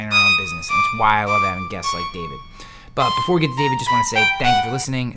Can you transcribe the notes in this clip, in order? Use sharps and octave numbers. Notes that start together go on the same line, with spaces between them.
D#6
D6
D6
C#6
C6
A#5
B5
G5
F#5